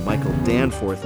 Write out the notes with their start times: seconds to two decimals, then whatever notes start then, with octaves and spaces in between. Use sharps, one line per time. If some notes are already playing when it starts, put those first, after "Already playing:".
0.09 C#3
0.26 E2
0.44 F3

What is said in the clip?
Michael Danforth.